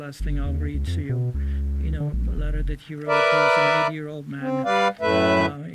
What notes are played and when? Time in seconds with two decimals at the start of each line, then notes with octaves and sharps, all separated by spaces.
0.20 G1
0.45 D#2
0.74 C#2
0.87 F2
1.09 B2
1.34 C#2
2.00 D3
2.13 A#1
2.36 F1
3.08 A#4 B4 D5 E5
4.40 C4
4.65 G3 B4 D5 F5
5.01 F#2 A2 A3 B4 E5